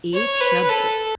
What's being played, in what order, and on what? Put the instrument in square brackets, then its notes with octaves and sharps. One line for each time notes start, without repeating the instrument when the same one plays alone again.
[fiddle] C#5
B4
A4